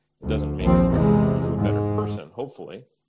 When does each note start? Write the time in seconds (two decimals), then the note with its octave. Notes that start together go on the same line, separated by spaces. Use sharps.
0.23 D2
0.61 A#1 D#2 F3 C4
0.90 E2 C3 G#3
1.57 G#2 G#3